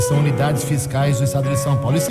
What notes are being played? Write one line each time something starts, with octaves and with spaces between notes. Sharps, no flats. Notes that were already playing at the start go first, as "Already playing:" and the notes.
Already playing: B4
E3 A#3
C#3
F#3 C#4
C#3 C#5
F#3 C#4